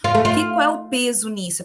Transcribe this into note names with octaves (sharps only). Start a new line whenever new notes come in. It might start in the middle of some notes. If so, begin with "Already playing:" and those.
F4
A3
F4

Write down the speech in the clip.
o que qual é o peso nisso?